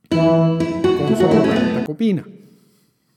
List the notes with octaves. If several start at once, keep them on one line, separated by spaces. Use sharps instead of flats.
E3 E4
E4
F#4
A3 E4
F#3 F#4
A3 E4
C#4
A3
B3